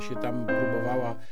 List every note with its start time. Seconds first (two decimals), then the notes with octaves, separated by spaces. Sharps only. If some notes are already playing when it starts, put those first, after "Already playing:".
Already playing: G#3
0.16 D#4
0.48 A2 C4 C5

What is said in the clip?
się tam próbowała